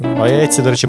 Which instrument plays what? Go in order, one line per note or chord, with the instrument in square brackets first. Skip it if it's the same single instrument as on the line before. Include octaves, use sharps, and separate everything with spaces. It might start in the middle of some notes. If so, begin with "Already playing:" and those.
[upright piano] C#4 [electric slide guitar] E4
[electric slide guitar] D4
E4
[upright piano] A#3
[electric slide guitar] D4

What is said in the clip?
От, а Etsy, до речі,